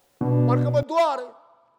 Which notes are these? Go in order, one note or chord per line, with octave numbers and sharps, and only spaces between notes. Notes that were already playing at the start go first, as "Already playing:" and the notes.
B2 D4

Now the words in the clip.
Parcă mă doare.